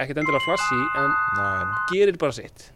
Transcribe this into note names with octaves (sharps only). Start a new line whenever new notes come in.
C6 E6 C7
F#7
G#5 D#6 F#6 E7
A5 D#6 F#6
G#5 D#6 F#6
C6 F#6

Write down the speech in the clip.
ekkert endilega flassi en Nei, nei. gerir bara sitt.